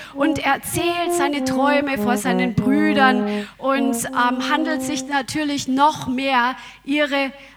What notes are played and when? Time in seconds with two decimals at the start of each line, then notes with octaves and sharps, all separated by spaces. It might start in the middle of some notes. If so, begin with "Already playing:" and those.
0.16 C#4
0.75 F4
1.05 F4
1.35 C4
1.96 G#3
2.25 F#3
2.56 G#3
3.76 A#3
4.07 C4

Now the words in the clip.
und erzählt seine Träume vor seinen Brüdern und ähm, handelt sich natürlich noch mehr ihre